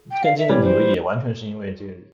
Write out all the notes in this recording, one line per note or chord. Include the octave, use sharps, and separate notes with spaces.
G5
F5
E5
E3 G3 C#5
C5